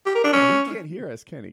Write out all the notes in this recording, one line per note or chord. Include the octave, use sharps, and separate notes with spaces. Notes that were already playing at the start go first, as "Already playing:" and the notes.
G4
A#4
D4
C#4